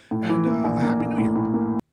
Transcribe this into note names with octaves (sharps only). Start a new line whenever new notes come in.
A2
E3
A#3
A#1
A#3
A#1
A2
A2
A#3